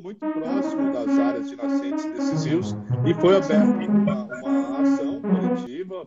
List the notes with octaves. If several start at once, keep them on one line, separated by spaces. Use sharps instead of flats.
D#4
B3
C#4
D#4
C#4
C#4
C#4
D#4
C#4
D#3
B2
G#2
B2
G#3
D#4
C#4
G#3
B3
F#3
G#3
C#4
C#4
G#3
F#3
B3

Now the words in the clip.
muito próximo das áreas de nascentes desses rios e foi aberta uma, uma ação coletiva,